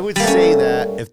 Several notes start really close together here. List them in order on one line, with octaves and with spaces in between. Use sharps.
G3 A#3 A3 C#4